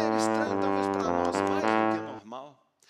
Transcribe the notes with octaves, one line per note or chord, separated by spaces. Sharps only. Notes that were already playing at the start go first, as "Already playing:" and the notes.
Already playing: A2
G2
F2
G2
A2